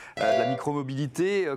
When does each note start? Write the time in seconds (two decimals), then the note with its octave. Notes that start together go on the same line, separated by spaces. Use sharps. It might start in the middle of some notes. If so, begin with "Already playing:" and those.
0.17 E5
0.21 F5
0.24 C#5
0.28 B4
0.32 G4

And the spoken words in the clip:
la micro-mobilité.